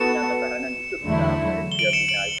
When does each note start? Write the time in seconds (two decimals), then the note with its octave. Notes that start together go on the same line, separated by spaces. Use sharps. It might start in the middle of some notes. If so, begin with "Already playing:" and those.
Already playing: B3 F#4 A4 C#7 E7
1.04 E2 D3 F#3 A3 E4
1.72 G7
1.79 D7 F#7
1.93 C#7 E7
2.08 D7 F#7